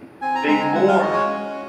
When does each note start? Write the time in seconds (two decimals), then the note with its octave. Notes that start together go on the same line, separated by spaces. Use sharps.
0.22 C4 G#5
0.35 A#5
0.48 G#3 A#5
0.61 G#5
0.75 G#3 F#5
0.88 F5
1.01 F#4 D#5
1.14 C#5
1.27 C#4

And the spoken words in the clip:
They mourned